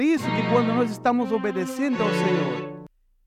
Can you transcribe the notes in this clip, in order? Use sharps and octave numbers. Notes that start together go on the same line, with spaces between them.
B2 F3 G3 A3 D#4
C4
D3 F3 F#4 A4 B4 C#5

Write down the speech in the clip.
isso que quando nós estamos obedecendo ao Senhor,